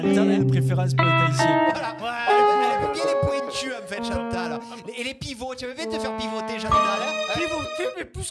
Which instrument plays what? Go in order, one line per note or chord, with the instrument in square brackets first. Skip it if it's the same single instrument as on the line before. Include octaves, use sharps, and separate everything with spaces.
[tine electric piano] G3 C#4 G4
C3
[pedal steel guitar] E4 E5
[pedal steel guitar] D#4 [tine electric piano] E4 E5 A5
[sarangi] G#4
C#5
A#3
[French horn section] A3
[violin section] D#5 D#6 [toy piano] D6